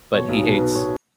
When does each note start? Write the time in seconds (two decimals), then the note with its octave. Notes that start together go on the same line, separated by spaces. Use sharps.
0.13 B2 C#5
0.29 B1
0.43 B2
0.54 B4
0.59 B2
0.75 B2 C#5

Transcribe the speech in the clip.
but he hates